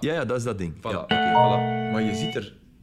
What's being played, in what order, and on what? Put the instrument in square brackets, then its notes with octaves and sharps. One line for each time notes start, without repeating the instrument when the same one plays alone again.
[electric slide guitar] A3 [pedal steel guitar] F#5
[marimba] B2 D#5 A#5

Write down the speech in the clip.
Ja, ja, dat is dat ding. Voilà, Ja, oké, ja. voilà. Maar je ziet er...